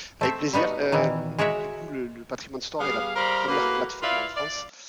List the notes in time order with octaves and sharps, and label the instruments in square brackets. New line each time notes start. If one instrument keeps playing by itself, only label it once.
[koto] A3 C4 E5
G3 B3 D#4 F#4
A#2 D#3 E3
G#3 F#4 A#4 C#5 E5
[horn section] G3 B3 G#4 F5
G3 A#4 C5 F5 A#5 B5
A2 A#3 F#4 G#4 B4
E4 F4 B4 D5 F5
D5